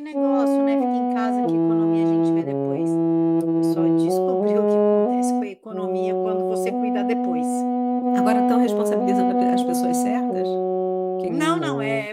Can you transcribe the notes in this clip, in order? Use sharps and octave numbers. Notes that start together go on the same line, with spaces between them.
C#4
B3
E3
C#3
E3
E3
E3
F#3
G#3
B3
F#3
B3
B3
G#3
B3
B3
B3
F#3
E3
C#3